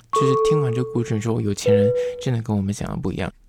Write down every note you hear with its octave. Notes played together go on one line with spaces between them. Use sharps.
A4 C#6
B4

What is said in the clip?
就是听完这个故事之后，有钱人真的跟我们想的不一样。